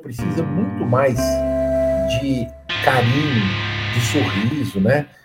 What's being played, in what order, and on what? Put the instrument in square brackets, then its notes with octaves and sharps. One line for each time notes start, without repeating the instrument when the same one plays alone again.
[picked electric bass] G2 A#2
[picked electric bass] C#2 C4 [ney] E5
[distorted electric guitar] G#2 F3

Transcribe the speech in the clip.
precisa muito mais de carinho, de sorriso, né?